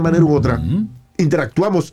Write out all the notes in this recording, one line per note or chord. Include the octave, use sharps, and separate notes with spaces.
F#3
D#3
D3
A2
B2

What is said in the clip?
manera u otra. Interactuamos